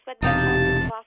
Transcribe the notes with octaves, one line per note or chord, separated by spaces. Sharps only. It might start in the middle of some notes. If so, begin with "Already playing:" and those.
E1 C3 D#4 G4 F5 A5